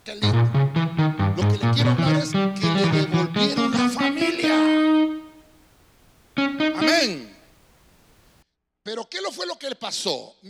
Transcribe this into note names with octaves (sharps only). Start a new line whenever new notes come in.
G#2
A#2
C#3
E3
D#3
G2
G#2
A#2
A#2
B2
E3
D#3
G3
E3
G3
E3
D#3
E3
G#3
A#3
A#3
B3
C#4
E4
D#4
C#4
D#4
D#4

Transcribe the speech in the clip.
Qué lindo. Lo que le quiero hablar es que le devolvieron la familia. Amén. Pero ¿qué fue lo que le pasó?